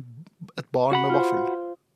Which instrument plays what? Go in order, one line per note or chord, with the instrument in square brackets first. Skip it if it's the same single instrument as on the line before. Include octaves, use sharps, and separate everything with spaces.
[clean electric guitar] F#4 F#5 B5
[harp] F4 C5